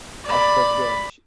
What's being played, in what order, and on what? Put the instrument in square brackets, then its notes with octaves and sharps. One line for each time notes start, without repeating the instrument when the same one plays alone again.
[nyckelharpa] D5 B5